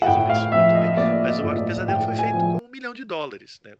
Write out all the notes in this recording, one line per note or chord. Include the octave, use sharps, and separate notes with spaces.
F#5
A2 G5
F5
F3 E5
D#5
A#3 D5
D#5
A2
D#5
D5
A2 G5
G#5
F3